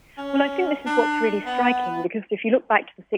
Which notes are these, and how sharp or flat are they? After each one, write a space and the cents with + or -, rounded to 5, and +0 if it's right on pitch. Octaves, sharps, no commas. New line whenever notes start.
C#4 +15
D4 +25
B3 +10